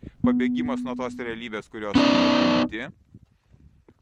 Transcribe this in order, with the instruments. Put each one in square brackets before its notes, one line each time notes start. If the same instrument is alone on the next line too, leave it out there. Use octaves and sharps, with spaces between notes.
[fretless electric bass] B3
[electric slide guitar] B3 D#4 D5 [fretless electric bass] C#4